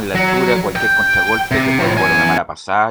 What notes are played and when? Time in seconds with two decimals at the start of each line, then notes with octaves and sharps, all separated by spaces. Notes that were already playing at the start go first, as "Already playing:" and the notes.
0.15 F#3 F#4
0.76 G5
1.51 C3
1.80 A2 F3
1.98 E2 G#5